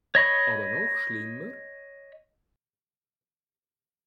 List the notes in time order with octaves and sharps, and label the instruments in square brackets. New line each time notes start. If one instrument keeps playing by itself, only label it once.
[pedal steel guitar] C#5 D#5 B5 C#6